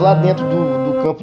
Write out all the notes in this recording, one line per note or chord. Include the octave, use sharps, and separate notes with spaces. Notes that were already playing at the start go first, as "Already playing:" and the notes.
Already playing: D#3
C4